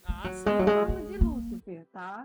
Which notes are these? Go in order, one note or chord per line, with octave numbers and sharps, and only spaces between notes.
G#3
F#3
G#3
F#3
G#3
G#3
A#3